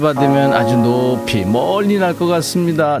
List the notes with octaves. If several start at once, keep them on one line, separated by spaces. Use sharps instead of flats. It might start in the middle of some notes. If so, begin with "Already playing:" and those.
A#2 C#3 C#4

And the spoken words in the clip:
받으면 아주 높이 멀리 날것 같습니다.